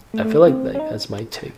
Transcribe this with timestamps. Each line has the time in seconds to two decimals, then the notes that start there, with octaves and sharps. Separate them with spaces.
0.14 A3
0.25 A3
0.47 C4
0.75 C#4
0.79 D#4